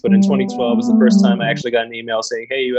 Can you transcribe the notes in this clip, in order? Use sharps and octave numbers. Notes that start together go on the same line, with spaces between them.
G3
G3
B3
A3
B3
A3
G3
F#3
D3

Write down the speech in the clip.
But in 2012 was the first time I actually got an email saying, "Hey, you